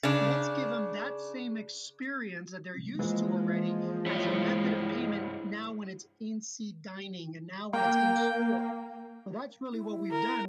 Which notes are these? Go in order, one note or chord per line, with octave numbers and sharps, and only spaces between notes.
C#3 D4
E3 F3 G#3 A#3
G2 E4 C#5
A#3 G5
E4
A#4